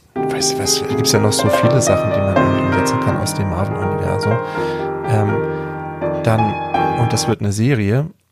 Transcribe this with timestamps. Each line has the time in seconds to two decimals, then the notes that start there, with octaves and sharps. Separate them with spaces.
0.16 D2 C3 D#3 G4
0.40 G4
0.65 G#4
0.89 D2 C3 D#3 G#4
1.13 A#4
1.39 C5
1.46 D5
1.53 C5
1.63 F2 C3 D#3 D5
1.87 D#5
2.11 D5
2.36 F2 C3 D#3 C5
2.72 A#4
3.09 G2 D#3
3.71 G#4
3.82 G2 D#3 A#4
4.07 A#4
4.23 A#4
4.31 C5
4.55 F2 D#3 A#4
4.79 G4
5.04 G4
5.28 F2 D#3 A#4
6.01 F2 D#3 D5
6.38 G#5
6.74 F2 D#3 G5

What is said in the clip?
weiß, was, gibt's ja noch so viele Sachen, die man irgendwie umsetzen kann aus dem Marvel-Universum. Ähm, dann, äh, und das wird eine Serie,